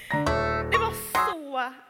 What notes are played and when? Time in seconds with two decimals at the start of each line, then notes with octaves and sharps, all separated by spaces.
0.11 D3 A#5 A#6
0.26 D#1 A3 C#5 D5 E5 E6
0.74 C#6
1.15 F#3 G#4 C6 E6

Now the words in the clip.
Det var så